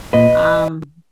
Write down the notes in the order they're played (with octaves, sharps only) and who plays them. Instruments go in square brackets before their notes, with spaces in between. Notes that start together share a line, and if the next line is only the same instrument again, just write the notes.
[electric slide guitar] A#2 B4 D#5